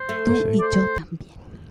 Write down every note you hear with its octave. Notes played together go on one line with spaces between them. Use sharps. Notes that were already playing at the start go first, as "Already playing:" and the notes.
Already playing: C5
A3
D5
C5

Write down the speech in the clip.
Tú ¿Cachai? y yo también.